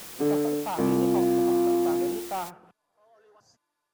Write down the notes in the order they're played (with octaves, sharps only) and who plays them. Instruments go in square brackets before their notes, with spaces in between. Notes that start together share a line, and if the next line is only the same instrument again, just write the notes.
[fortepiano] D3
[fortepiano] C2 [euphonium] F4